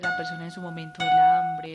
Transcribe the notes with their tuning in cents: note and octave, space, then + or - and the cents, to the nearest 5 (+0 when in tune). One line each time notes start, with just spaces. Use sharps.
F#5 -30
F#5 +0